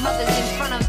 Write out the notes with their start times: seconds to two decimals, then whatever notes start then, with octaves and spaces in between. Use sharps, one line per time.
0.06 C2 D#5 F5
0.26 E5 F#5
0.37 F#3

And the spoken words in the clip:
mothers in front of